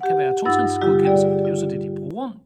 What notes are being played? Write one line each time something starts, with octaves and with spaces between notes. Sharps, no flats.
G4 F#5
G2 D#4 F4 F#5 E6 A6
D3 G3 F4 G4
G#4 D5 G5
F4